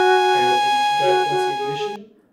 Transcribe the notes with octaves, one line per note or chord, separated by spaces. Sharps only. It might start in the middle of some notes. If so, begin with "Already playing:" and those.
Already playing: F#4 G#5
F#4
F#4
G#4
G#4